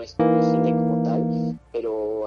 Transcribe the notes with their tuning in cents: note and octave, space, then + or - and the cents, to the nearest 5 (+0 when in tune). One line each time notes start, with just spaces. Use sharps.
E3 +0 A#3 +0 D#4 +0